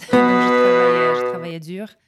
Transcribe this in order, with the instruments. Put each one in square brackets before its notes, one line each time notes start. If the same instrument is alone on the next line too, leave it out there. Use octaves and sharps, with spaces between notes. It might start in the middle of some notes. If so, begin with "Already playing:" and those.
[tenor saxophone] B2 [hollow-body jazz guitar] B3 [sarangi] B4